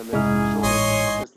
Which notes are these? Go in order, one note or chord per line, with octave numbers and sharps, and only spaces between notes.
F1 G#2 C3 C#4 E4 G#4 F6
A1 C#5 D#5 G#5 C6